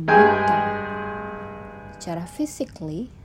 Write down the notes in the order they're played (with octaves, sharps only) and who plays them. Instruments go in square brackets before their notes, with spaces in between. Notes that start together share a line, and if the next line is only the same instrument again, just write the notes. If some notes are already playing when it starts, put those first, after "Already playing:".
[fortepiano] G2 G#3 G#4 G5 G#5